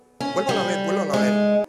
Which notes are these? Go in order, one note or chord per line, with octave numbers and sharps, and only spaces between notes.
C#4
G3
G#3